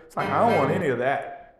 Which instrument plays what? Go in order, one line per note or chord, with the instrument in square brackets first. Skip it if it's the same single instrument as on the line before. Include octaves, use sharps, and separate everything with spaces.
[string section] G#2 D#3 G#3 [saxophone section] G3
[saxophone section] G3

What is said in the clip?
It's like I don't want any of that.